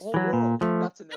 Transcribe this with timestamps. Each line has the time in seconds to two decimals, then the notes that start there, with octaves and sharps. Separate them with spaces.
0.14 E3 F#3
0.33 A#2
0.61 F3 A3